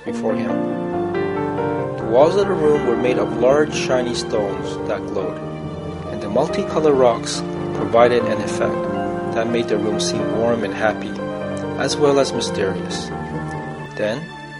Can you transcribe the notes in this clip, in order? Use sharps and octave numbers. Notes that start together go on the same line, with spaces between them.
A#2 A#3
A#2 C4
F3 D4
F3
G1 F4
D3 G4
D3 A4
D3 A#4
C3 C5
C2
C3 A#4
C2
D2 A4
G4
D2 F4
D#4
D#3 F4
D2
D#2
F3
D#2
D#2
D3 G4
A4
G1
A#4
G1 A#4
D3
D#3 D#5
D#2
F1
F1
F3 D#5
F3
C2 D#5
C2
F2
D3
F3
G1
A#1
A#1
A2 C5
F3
A1 C5
C5
G2
F5
F3
A1
F3 D#5
F3
F2 D#5
D#5
D3
D5
G2 D5
D3
G1
G2
D3 C5
D#5
G1 D5
D5
D3 A#4
F3
A#4
G1 A4
G1 C5
A#4
F2 C5
F2
D#2
D#2
D#3
D#2